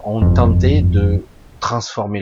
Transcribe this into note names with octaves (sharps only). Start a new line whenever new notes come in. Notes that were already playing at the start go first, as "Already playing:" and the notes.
G1 F2